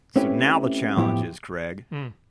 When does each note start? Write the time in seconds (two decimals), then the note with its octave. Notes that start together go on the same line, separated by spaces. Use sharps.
0.16 A3 C4 C#4 E4 G4 B4
0.97 A2 F3 B3 E4 G4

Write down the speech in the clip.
So now the challenge is, Craig, Hmm.